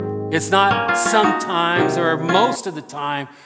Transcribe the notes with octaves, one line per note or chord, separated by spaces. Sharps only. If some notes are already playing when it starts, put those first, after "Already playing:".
Already playing: G#2 D#3 F#3 C4
A#3 C#4
C#4 F4
C#4 F4
D#4 F#4
C3 D#3 F#3
C#4 F4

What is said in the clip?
it's not sometimes or most of the time,